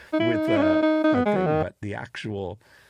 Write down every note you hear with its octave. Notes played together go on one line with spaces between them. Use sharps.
D#4
E4
D#4
E4
C#4
D#4
D#4
D#4
B3
G#3
F#3
D#3